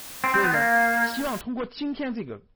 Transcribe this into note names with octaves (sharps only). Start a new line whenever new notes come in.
C4
C4
B3
A#3